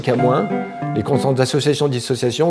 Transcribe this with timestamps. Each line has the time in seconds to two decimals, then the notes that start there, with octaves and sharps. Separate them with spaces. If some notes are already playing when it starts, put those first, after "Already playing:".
0.19 D3 F5
0.50 G3 B3
0.82 D3
1.13 G3 B3